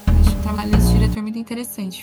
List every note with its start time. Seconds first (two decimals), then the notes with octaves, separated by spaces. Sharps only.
0.07 D#1
0.27 G3
0.73 A#1